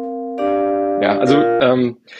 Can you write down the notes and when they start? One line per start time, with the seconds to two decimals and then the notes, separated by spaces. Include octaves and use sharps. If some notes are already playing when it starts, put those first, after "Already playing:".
Already playing: C4 A#4 F5
0.38 D4 G4 D5 F5
1.27 F4 A#4 F5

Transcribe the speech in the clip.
Ja, also ähm,